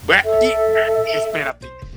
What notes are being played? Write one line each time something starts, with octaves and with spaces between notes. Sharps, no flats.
A4 E5